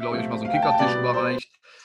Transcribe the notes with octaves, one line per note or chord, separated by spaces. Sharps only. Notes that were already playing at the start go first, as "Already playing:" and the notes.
Already playing: E5
C3 F3 A3
F5
G5
A5
G5
B2 G3 D5
C5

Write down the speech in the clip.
glaube ich, mal so ein Kickertisch überreicht.